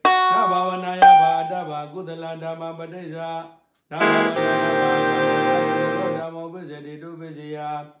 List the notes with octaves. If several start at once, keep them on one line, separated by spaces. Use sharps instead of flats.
F#4
G5
G#3 A#3 C4 E4 F#4 G4
A#2 D#3 C4 G4 C5